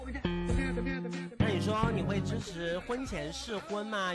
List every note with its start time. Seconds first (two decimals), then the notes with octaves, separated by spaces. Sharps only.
0.25 F3
1.40 G2 C#3 F3
1.83 G1 C#3 F#3